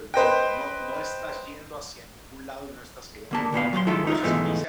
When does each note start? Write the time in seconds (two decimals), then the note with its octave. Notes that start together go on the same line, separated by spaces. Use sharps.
0.14 B4 C5 D#5 G5
3.31 D3 A#3 A5
3.52 D2 A#2 B3 F5
3.73 F#3 F5 F#5 C6
3.87 D#3 G#3 A3 E4 F4 A4
4.07 D#4 F4 D#5 E5
4.23 G#2 B2 E3 F3 G#3 A3